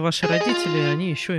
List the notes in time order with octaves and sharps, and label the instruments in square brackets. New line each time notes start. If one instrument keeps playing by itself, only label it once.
[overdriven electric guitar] G#4
D#5
G#4
F4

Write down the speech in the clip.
ваши родители, они еще